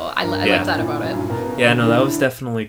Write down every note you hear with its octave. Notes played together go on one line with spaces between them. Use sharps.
G2 A#4
C#4
A#2 E4
F#2 F#3
G2
A#2
B2 A#4
C#3
C#4
D3
D3 E4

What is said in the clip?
I, I Mm-hmm. Like that about it. Yeah, no, that was definitely